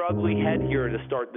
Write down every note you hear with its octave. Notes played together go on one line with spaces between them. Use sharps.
G#2
G#2
C3
C2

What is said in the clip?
ugly head here to start